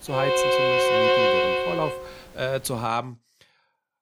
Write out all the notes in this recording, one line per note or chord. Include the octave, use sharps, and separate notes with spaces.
F#4 C5